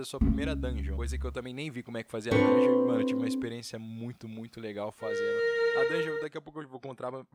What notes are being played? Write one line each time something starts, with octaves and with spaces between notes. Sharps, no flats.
C#2 C#4
C4 D4 F4 A4 B4 C#5
A#4